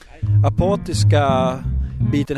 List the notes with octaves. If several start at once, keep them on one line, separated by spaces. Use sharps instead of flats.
G#2
F3 A#3
G#2
F3 A#3
C2
A#2 F3 G#3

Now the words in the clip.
apatiska biten